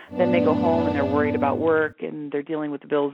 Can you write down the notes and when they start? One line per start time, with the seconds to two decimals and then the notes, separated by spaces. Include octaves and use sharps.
0.12 F#2 A2 B3 D4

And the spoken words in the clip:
then they go home and they're worried about work and they're dealing with the bills